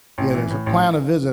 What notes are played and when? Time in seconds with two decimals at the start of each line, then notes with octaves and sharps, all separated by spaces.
0.18 A1
0.34 E3
0.50 A2
0.66 A1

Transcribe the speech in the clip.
yeah, there's a plan a visit.